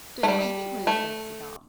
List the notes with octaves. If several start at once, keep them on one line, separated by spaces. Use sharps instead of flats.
A3
G3
A3